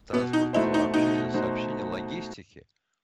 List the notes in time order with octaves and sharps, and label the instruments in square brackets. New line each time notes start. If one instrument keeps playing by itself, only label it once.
[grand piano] B2 [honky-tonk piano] B3
[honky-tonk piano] D#4
[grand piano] A3 D#4 F#4 C5 [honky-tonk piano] E4
[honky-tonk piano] D#4
[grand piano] B2 [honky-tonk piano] D#4
[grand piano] A3 D#4 F#4 C5